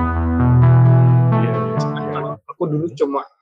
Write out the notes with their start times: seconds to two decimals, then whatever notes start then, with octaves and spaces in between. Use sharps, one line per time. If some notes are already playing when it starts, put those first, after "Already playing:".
Already playing: E2 B3
0.15 E2
0.39 B2
0.62 E3
0.85 E3
1.08 E3
1.32 A3
1.54 A3
1.77 D3
2.00 A3